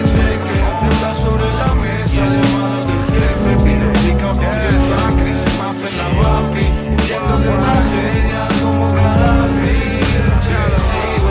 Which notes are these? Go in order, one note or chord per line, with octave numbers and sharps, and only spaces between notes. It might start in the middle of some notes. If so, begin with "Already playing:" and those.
Already playing: F#2 D3 A3 C#4
E2 D3 A3
B2 A3 C#4
C#2 B2 G#3 B3
A2 F#3 C#4
D2 D3 A3
D2 C#3 G#3 C#4
F#2 C#3 G#3 C#4
F#2 C#3 G#3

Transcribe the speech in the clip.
cheque, deuda sobre la mesa, llamadas del jefe, pica, pollo, sangre, se mafe en la vapi, huyendo de tragedias como cada fin. Sigo